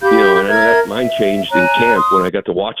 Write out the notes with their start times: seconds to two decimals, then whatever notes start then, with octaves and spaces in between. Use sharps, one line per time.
0.01 G4 F5 B5 G6
0.47 A#4 E5 G#6
0.88 E5
1.51 C#5 G#5 A#5 F#6
1.95 C6 D#6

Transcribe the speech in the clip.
You know, and I know that mine changed in camp when I got to watch